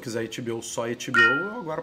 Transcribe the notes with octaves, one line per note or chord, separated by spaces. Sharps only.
F6 F#6 A#6 D#7 F#7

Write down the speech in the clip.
quiser HBO só HBO, eu agora